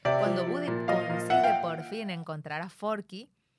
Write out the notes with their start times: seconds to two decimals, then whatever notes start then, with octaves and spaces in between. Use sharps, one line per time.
0.05 C3 D5 E5
0.26 F3
0.47 F3
0.67 A#2
0.88 F3 D#5 F5
1.10 A#2
1.30 A#2 E5 F#5
1.44 F5 G5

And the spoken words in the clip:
cuando Woody consigue por fin encontrar a Forky,